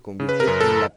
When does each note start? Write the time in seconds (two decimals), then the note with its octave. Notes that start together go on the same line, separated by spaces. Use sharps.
0.20 C#3
0.29 B4
0.40 A#4
0.47 F#2
0.61 A4